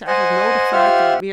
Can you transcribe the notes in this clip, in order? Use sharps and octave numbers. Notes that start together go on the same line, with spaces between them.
C5 D#5 F#5 G#5
F4 G4 C5 E5 F#5 F6